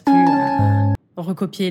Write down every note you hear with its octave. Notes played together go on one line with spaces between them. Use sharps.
C#4 G#5
A5
C#4
G#5
G#2